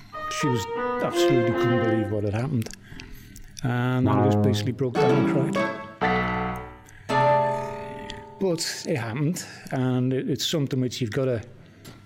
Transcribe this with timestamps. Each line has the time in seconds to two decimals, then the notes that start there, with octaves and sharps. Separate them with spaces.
0.14 D#5
0.44 A#4
0.76 B3
1.12 F4 C5
1.54 C4 F4
4.04 G#2
4.95 D#3 F#3 G3 F#4 A4
5.09 E2 G3 C#4 E4
5.56 A3 E4 C#5
6.01 B1 A4 F#5 A6 B6
7.09 C3 A3 G#4 D5